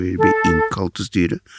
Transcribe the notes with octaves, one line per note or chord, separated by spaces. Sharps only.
A4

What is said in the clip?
ville bli innkalt til styret,